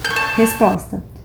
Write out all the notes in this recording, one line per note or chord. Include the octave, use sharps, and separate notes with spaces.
G6
C#6
A5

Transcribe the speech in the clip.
Resposta: